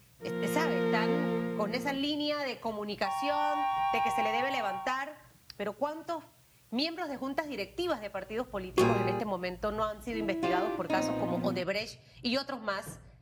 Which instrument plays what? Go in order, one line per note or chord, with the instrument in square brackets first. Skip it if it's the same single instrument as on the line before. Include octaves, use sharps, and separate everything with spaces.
[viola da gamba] F3 A#3 [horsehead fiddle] A#4
[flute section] G5 A#5 C#6
[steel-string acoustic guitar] A#2 G3 G#4 [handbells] F#4
[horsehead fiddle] E4
[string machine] D4 [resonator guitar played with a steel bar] F4 G4
[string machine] A#2 F3 B3 [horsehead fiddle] C4 [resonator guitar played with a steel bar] D#4